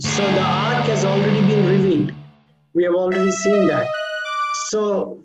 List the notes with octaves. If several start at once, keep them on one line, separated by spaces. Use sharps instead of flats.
D2 G#4
E5
D#5
F#6
D6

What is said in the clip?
So the ark has already been revealed. We have already seen that. So